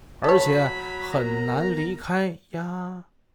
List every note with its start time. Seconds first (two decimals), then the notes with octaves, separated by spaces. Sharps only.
0.24 F#3 A4 C#5 B5
1.12 B3 A#4 A#5